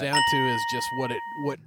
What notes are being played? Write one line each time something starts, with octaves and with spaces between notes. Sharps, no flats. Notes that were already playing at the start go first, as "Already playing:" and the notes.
A#5 A#6 F#7